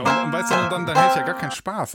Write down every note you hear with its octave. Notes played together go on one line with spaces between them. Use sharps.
A#3 C5 E5 G#5
C5 E5 G#5
C4 C5 E5 G#5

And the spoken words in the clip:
ja, und, und weißt du, dann, dann hätte ich ja gar keinen Spaß.